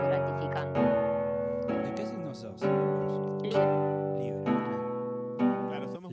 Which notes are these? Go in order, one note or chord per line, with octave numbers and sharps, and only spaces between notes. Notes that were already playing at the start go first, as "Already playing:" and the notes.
Already playing: F#2 C#3 E3
E2 B2 A3
A2 F#3 C#4 E4
G2 D3 G3 C#4
G2 D3 G3 D4
B2 A3 E4
B2 G3 B3